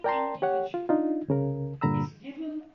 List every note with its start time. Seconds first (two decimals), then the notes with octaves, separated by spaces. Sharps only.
0.04 A#4 D5 G5 A5 A#5 C6
0.42 G4 C#5 F#5
0.74 F4
0.89 D4 D#4 F4
1.28 C2 C#3 A#4
1.81 G2 A#2 D3 A#5 B5 E6